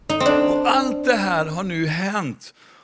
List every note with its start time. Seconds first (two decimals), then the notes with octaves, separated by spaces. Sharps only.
0.09 D#4
0.20 C4
0.26 D4